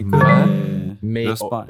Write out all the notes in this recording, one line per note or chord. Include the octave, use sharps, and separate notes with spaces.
D3
F3
G3